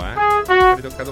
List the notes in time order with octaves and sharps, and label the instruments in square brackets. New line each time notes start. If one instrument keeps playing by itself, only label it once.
[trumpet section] G#4
F#4